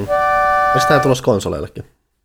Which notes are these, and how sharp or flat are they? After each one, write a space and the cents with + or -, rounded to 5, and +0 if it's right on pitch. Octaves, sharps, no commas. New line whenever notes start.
D5 +0 F#5 +30